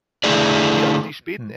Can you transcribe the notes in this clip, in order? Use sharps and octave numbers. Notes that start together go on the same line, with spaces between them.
D3 A3 E4 G#4 D5